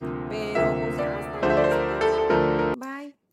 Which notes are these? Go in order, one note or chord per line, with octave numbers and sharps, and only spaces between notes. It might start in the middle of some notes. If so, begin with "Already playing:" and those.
Already playing: D2 C3 F3 A#3
D2 C3 F3 A#3 E5
D5
D2 D3 F3 A3 C5
E5
D5
C5
A#4
A4
A4
D2 D3 F3 A3 A#4
A#4